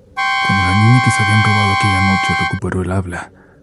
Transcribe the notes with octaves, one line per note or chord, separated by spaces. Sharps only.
G5 C6 C#6